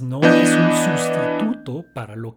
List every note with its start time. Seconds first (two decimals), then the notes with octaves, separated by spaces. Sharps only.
0.22 E3 B3 D4 D#5 G6